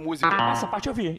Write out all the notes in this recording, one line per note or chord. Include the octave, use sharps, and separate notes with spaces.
E3
G3
A#2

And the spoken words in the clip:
música. Ah, essa parte eu vi.